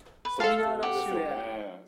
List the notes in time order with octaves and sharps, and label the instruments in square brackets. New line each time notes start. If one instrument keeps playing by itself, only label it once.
[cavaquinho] B4
[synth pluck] A4 F5 [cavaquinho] A5 C6
[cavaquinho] G4 F#5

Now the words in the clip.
セミナーラッシュで。